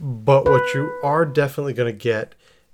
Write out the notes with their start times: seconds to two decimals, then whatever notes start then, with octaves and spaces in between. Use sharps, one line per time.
0.46 B4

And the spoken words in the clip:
but what you are definitely gonna get